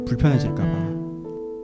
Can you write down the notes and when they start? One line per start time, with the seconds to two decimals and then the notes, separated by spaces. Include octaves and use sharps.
0.24 D3
0.59 E3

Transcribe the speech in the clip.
불편해질까봐.